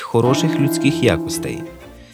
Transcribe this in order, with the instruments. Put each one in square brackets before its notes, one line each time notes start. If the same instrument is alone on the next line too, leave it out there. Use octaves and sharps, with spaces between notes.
[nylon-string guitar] E3 F3 D4 D#4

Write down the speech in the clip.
хороших людських якостей,